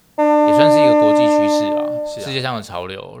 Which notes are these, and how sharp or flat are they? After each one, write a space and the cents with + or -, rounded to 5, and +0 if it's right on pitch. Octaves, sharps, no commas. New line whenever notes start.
D4 +30